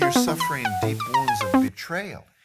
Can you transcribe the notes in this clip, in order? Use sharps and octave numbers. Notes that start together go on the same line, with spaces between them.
F4
B3
E3
B5
F#5
A2
D6
A#5
G#5
C5
C4